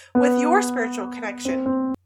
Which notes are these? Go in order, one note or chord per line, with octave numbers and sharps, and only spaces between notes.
B3
C4
C4